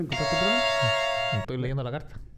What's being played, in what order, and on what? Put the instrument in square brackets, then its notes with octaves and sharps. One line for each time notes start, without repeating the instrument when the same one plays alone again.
[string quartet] C#5 E5 A#5 [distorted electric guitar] F5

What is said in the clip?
¿Encontraste el role? Estoy leyendo la carta.